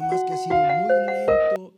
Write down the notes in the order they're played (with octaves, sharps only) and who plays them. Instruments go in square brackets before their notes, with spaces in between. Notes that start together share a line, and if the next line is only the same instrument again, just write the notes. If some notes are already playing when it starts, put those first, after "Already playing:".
Already playing: [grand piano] F#5
[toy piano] F#4
F#4
[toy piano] F#4 [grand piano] F5
[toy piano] F#5
C5
F#5
[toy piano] A#4 [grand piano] D#5